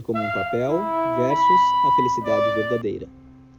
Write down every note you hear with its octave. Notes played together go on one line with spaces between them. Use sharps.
F5
E4
B5
D5